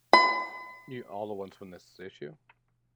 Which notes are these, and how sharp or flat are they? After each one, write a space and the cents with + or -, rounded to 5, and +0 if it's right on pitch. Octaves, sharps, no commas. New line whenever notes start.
B5 +40